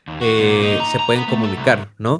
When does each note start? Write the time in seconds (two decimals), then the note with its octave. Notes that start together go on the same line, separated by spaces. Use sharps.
0.08 D#2
0.21 F#4
0.39 A#2
0.63 D#4
0.80 A#5
0.99 A#5
1.15 B3
1.28 A3
1.43 A4
1.57 C2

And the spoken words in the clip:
eh, se pueden comunicar, ¿no?